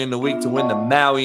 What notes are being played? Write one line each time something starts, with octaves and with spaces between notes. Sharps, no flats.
B3 D4 F4 E5
D5 D#5 F5 F#5 A5 C#6